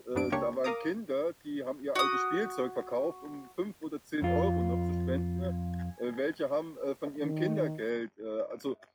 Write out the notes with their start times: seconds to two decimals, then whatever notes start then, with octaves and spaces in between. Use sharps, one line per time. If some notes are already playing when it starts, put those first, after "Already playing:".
0.15 F#2 A2 B3 D4 D7
0.32 C#2 A#3 D4 G4 C#5 C#6
0.64 A#4 F5 A#5 D6 D#6
1.95 F#4 D#6
4.22 F2 F4
7.23 D#3